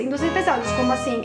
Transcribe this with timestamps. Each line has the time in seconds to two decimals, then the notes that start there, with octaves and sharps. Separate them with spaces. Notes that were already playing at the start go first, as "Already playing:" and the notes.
0.17 E2 C#3 G#3 C#5
0.63 E2 B2 G#3 D#5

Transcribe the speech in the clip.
indústrias pesadas, como assim,